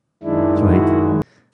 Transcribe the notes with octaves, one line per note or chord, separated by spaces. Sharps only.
F#2 D#3 G#3 D4 E4
E4 F#4